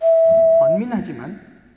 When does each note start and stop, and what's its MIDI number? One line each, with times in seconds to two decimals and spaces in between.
0.02 0.75 76